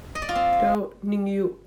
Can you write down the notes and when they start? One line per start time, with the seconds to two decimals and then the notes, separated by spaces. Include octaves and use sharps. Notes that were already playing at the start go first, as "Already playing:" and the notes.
0.15 D#5
0.22 D5
0.29 F4
0.35 C4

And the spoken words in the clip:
tau ningiu